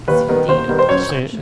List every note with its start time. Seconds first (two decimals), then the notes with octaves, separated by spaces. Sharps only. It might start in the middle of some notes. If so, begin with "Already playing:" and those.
0.08 D#2 B4
0.28 D#3 G3 B3
0.48 D#2 C5
0.68 D#3 G3 B3
0.79 C5
0.89 F#2 C#5